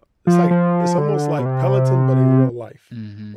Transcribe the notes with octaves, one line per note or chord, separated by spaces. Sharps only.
F3
F3
D3
B2
C3